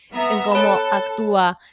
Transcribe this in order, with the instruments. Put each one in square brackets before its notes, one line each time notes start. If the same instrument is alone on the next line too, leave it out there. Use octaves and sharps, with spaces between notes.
[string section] B3 E5 A#5
[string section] A4 [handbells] C#5 B5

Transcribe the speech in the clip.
en cómo actúa.